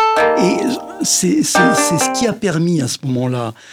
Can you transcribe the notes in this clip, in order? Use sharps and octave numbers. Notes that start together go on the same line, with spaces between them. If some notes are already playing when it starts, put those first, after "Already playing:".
Already playing: A4
D#3 G3 A#3
D3 G3 A#3 D#4 G4
D4
C4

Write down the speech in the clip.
Et c'est ce qui a permis à ce moment-là